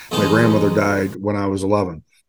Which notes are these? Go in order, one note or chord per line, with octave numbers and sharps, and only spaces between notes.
B1 E2 B2 G#3 D#4 A5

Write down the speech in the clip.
my grandmother died when i was 11